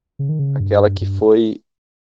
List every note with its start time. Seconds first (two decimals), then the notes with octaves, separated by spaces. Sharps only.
0.19 C#3
0.29 D#3
0.39 C#3
0.60 G2
1.01 G2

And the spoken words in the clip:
aquela que foi